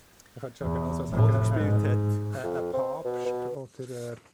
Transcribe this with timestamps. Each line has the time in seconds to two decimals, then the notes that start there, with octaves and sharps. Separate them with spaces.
0.62 E2
1.08 F1 A2
1.57 G#2
2.43 F2
2.73 C4
3.05 B2
3.26 B2